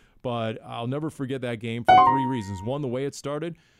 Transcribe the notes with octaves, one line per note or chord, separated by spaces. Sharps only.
F#5
C6
A#5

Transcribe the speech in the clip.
But I'll never forget that game for three reasons. One, the way it started.